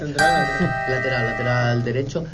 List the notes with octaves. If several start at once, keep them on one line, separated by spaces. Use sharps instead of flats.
G4 D#5 E5 G5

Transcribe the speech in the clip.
central, lateral. Lateral, lateral derecho.